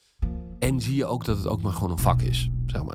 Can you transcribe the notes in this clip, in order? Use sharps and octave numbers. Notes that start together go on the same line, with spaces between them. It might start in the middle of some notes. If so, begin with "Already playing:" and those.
F3 A#3
E3
E2 E3
D#1 B1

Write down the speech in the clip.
En zie je ook dat het ook maar gewoon een vak is. Zeg maar.